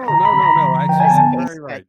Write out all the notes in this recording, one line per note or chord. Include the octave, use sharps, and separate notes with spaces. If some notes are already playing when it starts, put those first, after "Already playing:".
D3 A#5
B5
D3
A#5
F3
F3 G5
G#5
B3 A5